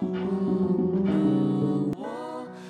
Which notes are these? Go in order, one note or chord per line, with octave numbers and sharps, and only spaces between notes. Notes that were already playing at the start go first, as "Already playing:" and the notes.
F#3
G3
F#3
F3
F#3
G3
D#3
C#3
D3